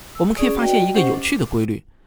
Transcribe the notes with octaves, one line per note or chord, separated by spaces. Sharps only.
G#5 E6
C#4 G#4 D5 D#6
F#4 B4 D5 D#5 G5
C#4 D#4 G4 C5 D#5 F#5
A4 D6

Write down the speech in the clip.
我们可以发现一个有趣的规律：